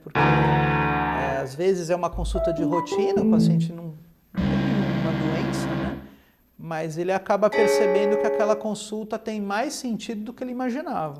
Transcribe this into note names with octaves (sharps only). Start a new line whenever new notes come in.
D2 D3 E3 A#5
G#1
E5
D4
B5
G4
A3
E3
C#2 G3
D4 G#4 C#5 G#5 A5 B6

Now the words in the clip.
Porque é, às vezes é uma consulta de rotina, o paciente não, não tem nenhuma doença, né? Mas ele acaba percebendo que aquela consulta tem mais sentido do que ele imaginava.